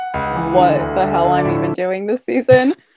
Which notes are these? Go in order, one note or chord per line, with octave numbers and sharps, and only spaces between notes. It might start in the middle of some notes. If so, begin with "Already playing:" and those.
Already playing: F#5
C#2
E3
D3
D2
D3
D3
D5
A2 E5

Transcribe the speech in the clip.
what the hell I'm even doing this season.